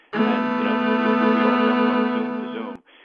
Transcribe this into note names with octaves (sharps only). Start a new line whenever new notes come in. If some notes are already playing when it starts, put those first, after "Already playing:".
A3 B3